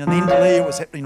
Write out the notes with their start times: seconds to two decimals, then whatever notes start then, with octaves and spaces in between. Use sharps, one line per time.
0.07 F3
0.28 C#5 F5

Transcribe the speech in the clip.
in Enderley, it was happening